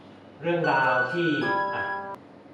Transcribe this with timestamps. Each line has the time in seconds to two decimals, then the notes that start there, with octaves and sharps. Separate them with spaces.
0.64 C#5 D#5 F#6
0.83 C5 E6
1.41 G3 G4 B5 G#6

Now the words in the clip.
เรื่องราวที่อะ